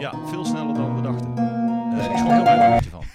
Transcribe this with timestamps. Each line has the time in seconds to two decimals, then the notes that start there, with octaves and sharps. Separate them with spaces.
0.13 D#3
0.45 A#3
0.75 B2
1.06 B2
1.37 A#3
1.68 A#3
1.99 A#3 D#5
2.14 F#5
2.30 A#3 F5
2.46 F5
2.60 A#2 F#5